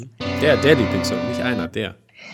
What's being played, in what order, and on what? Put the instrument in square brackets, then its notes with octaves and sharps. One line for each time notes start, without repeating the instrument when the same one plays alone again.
[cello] F#2 C3 [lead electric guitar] B3 [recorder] D5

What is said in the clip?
Mhm. Der, der Lieblingssong, nicht einer, der.